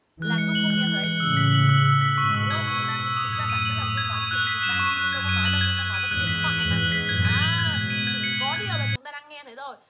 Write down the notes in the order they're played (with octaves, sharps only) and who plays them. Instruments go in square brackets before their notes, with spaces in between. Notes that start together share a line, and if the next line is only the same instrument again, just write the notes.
[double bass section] E3 G#3 [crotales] F#6
[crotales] C#7
F#7
[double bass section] E3 G#3 [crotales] F#6
[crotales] F#6
C#7
[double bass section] A2 C#3 [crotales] E6
[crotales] B6
F#7
E6
E6
B6
[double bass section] G#2 B2 [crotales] C#6
[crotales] E6
G#6
C#6
C#6
E6
[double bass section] F#2 A2 [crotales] D#6
[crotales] G#6
D#7
F#7
D#6
G#6
C#6
F#6
B6
[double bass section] F#2 [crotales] E7
[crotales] C#6
F#6
[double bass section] F#2 [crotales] G#6
[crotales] D#7
F#7
G#6
G#6
D#7
[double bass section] E2 G#2 [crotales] F#6
[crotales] B6
D#7
[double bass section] E2 G#2 [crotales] F#7
[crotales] F#6
B6
[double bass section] F#2 A2 [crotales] G#6
[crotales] D#7
F#7
[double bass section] G#2 B2 [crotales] G#6
[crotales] G#6
D#7
G#6
C#7
F#7
[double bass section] F#2 A2 [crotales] G#6
[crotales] G#6